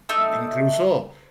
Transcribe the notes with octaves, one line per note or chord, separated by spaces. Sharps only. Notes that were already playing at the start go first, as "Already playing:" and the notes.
A3 D4 D#4 E6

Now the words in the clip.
incluso